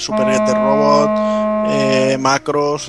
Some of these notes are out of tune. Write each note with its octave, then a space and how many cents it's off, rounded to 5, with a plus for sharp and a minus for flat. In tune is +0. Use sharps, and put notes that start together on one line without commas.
G#3 +45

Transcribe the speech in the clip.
Super Getter Robot, eh, macros,